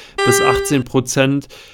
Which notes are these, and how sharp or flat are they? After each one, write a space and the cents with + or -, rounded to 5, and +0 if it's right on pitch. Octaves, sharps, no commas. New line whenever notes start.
G4 +15